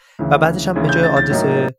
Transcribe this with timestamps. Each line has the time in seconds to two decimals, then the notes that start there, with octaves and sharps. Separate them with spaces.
0.19 D2 C#3 E3
0.75 D2 C#3 E3
0.89 G6
1.03 A6
1.17 A6
1.31 A2 F#3 A#3 D#4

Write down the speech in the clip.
و بعدش هم به جای آدرس